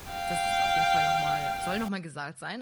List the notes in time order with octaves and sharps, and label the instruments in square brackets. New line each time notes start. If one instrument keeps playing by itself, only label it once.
[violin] F5 G5